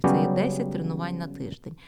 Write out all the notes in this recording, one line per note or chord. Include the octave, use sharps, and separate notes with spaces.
C#3 F#3 G3 B3 C#4 G4